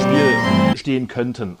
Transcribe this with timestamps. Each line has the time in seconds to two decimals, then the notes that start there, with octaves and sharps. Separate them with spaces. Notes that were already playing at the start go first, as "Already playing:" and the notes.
Already playing: A#2 G3 C4
0.12 A#5
0.39 G2 E3 A3 C4 C6